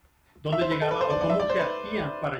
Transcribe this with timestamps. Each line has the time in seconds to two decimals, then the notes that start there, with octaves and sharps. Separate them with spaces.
0.52 E5
0.61 C5
0.71 B4
0.82 A4
0.91 B4
1.01 C5
1.10 D5
1.21 D5
1.30 E5
1.40 D5
1.49 C5
1.59 B4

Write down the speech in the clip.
dónde llegaba o cómo se hacía para